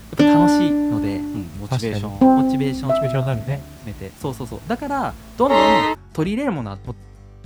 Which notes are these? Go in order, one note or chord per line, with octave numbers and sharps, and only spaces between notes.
D4
C4
E5
C#4 D#4 A4 A#5 C6 B6